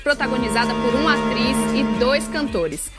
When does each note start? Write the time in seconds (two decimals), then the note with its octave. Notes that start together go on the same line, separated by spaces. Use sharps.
0.19 D#2 D#3 A3 A#4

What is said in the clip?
protagonizada por uma atriz e dois cantores.